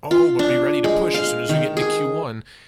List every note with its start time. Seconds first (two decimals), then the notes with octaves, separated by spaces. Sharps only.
0.11 F4
0.39 D4
0.84 G#3
1.14 F5
1.49 D#3
1.77 G#4